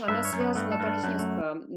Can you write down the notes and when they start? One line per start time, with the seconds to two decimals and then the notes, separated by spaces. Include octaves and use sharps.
0.08 G2 E5
0.25 C#5
0.33 F#2
0.40 B3
0.55 G2 A3
0.72 A4
0.80 G2
0.87 D4
1.03 F#2 F#3
1.19 A3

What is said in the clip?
она связана, там есть несколько